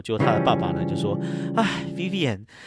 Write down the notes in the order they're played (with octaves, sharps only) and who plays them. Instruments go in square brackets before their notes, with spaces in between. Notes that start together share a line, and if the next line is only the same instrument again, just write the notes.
[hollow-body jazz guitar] C#3 E3 F3 G3 C#4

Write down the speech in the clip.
结果他的爸爸呢就说：“哎，Vivian